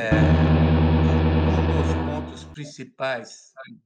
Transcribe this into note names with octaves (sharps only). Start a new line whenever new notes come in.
E2 D#3